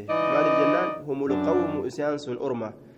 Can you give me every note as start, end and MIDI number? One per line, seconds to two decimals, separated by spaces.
0.10 0.97 52
0.10 0.97 63
0.10 0.97 74
0.10 0.97 75
1.28 1.81 42
1.28 1.81 62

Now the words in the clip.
مالف جنان هم القوم إسيان سن أرمى